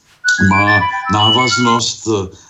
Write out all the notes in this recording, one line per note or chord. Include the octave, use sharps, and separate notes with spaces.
F#6
G#6
D7
A6
B5
G5
E6
F#7
C#7
F6
C6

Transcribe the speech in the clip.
má návaznost